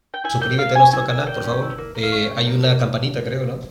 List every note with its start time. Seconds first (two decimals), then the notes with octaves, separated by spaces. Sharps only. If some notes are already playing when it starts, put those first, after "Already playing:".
0.14 G5
0.24 E4 G#5
0.41 A#3 G5
0.58 A#3 F5
0.75 C#4 G#5
0.92 E4 G#5
1.09 A#3 G#5
1.26 A#3 G5
1.44 C#4
1.62 E4
1.78 A#3
1.95 A#3
2.03 F5
2.12 C#4
2.30 G4
2.47 A#3
2.64 A#3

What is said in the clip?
Suscríbete a nuestro canal, por favor. Eh, hay una campanita, creo, ¿no?